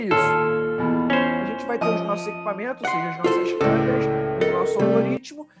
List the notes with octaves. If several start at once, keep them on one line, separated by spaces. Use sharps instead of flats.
D#2 A#2 F4 A4 C#5
E2 B2
C#4 C5
F3 D#5 D#6
F#5 C6
F4 A4 C5
C#2 A2 A4 D5
A4 A#4 D#5
C3 G3 A3